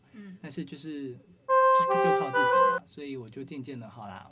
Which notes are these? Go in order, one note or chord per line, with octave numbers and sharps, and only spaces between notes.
C5
G4
B4
C5